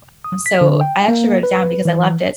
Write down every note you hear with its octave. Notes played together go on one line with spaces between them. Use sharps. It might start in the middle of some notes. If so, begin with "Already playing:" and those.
D#6
B6
D3
G5
A#3
B4
E3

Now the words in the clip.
So I actually wrote it down because I loved it.